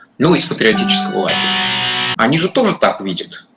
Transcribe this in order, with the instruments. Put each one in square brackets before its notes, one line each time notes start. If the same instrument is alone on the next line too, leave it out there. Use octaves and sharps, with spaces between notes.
[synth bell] G3 F#5
[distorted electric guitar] F#3 B3